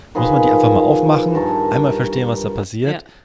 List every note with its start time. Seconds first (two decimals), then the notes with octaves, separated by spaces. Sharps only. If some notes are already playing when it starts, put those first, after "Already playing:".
0.15 D#3 F3 G#4 B4
1.35 G2 A#4 A5 C#6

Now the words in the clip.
muss man die einfach mal aufmachen, einmal verstehen, was da passiert ja.